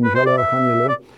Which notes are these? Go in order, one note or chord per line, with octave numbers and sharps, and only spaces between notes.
B4
C5
D5
E5
D5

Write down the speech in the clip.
Michale Archaniele,